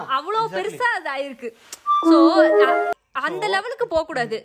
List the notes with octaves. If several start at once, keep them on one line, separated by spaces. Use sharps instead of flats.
D6
E4
D#5
G#4
F5